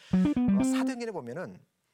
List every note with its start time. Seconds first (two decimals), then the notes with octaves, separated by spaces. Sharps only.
0.13 F#3
0.25 D4
0.36 B3
0.48 G3
0.60 C4